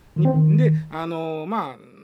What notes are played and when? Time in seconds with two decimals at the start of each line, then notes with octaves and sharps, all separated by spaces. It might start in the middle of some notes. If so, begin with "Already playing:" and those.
0.16 D#3
0.25 C4
0.34 D#3